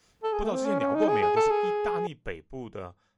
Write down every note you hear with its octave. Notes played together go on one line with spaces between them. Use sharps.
A4
G#4
A3
C4
C#4
C#4
D#4
G#4
G#4
A4
G#4